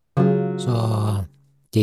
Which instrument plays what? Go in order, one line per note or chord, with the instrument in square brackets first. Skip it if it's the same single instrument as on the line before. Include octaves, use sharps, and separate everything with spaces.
[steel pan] C#3 [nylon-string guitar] F#3 F4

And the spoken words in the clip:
så det